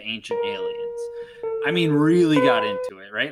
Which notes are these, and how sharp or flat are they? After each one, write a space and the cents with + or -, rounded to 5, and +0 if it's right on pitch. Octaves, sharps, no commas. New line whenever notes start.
A#4 +20
A4 +35
B4 +35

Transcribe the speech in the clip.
ancient aliens. I mean, really got into it, right?